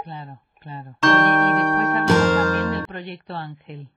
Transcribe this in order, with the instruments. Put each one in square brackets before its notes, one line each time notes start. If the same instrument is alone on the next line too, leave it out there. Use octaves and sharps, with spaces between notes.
[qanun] D#3 G3 [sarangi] G5 [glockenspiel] A#5 C#6 G6
[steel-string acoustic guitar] F2 A#4 A5 [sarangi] C5